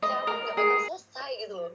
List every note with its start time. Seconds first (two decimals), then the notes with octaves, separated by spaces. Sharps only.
0.02 D#5
0.27 A#4
0.57 G#4